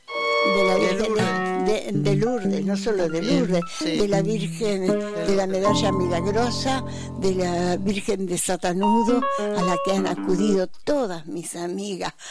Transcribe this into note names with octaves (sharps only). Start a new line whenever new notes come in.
A#4 D5 C#6
F#3
D3
F#5
G3
F6
F3
E6
D#4
E3
G#3
F1 D4 C6
A#5
C4
C#5
G#3
C#5
G2
G2
D3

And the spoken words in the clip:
de la Virgen de Lourdes, no solo de Lourdes, de la Virgen de, la Medalla Milagrosa, de la Virgen de Satanudo, a la que han acudido todas mis amigas